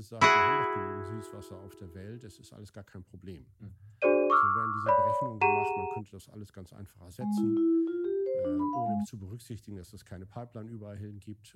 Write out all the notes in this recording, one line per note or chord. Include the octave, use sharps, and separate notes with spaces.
E4 F#4 G#4 F#5
D4 F#4 G#4 C5 D5 D#7
C#6 D6 E6 F6
C#5 D5 B5
G4 G#4 F#5 A#5 D#7 E7
G#3
E4
E4
F4
G4
C5
D4
B5
F5
G#3